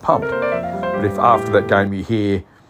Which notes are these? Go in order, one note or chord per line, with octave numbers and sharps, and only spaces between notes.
C3 A4
A#4
A#3 C5
D5
F2 E5
F5
G3
C5
G2 G4
A#3
A2 G4
A3